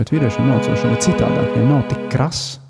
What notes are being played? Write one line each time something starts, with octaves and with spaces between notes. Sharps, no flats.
G#3 B3 B4